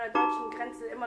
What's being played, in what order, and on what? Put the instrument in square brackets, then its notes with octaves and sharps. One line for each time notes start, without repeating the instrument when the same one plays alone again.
[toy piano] D#4 F#4 G4 B4 A#5 D6